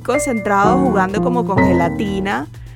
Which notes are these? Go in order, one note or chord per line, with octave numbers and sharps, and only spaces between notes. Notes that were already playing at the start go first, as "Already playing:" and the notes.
D5 C7
D#2 F#3 F#5 C#6
F3
F1 C4 C#5 A#5 B6
D#2